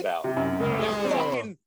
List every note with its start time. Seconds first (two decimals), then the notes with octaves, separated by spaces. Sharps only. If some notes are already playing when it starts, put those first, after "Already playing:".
0.24 C3
0.37 F#2
0.60 C#2
0.79 G#4
0.92 G#3
1.05 C4
1.20 B5